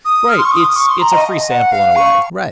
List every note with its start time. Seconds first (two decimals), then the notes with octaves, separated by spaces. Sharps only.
0.05 D#6
0.29 F6
0.38 C6
0.45 C#6
0.52 D#6
0.76 C#6
0.89 C6
1.01 A#5
1.13 D#5
1.49 F#5
1.72 F5
1.96 C#6